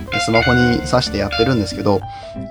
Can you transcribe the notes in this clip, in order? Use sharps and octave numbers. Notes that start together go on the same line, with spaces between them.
F5
F5
F#5
F5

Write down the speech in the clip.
スマホに挿してやってるんですけど、